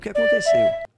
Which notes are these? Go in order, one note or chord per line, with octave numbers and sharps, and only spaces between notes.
D5
E5